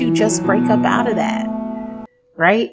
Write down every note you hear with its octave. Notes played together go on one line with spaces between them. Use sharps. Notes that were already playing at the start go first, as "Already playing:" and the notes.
Already playing: E3
F#3
B2
B2
A3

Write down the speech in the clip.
you just break up out of that? Right?